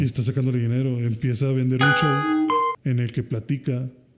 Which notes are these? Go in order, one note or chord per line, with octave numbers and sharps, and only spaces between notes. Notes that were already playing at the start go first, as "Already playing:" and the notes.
G#4 B4 G5 F#6
D#4
A#4 C6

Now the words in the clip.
Y está sacándole dinero. Empieza a vender un show en el que platica.